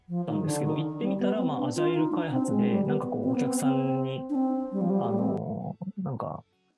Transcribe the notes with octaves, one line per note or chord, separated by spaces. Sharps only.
F3
D#3
D3
D#3
G3
B3
C4
D4
F4
D#4
D4
C4
G#3
G3
B3
C4
B3
C4
C4
D4
C4
G3
F3
G3
G#3
G3
C4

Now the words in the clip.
たんですけど、行ってみたら、まあ、アジャイル開発で、なんかこう、お客さんに、あの、なんか、